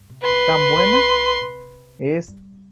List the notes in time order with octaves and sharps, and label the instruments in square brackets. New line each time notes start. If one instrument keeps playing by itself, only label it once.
[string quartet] B4 C6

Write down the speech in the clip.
tan buena es